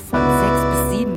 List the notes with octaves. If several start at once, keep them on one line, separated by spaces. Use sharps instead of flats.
C#2 B3 E4 F#4 B4 D5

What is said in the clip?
von sechs bis sieben